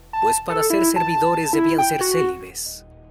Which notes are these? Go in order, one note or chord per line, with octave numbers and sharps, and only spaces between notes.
A5
A4
E4
A5
E4
G5
F#4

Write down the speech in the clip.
pues para ser servidores debían ser célibes.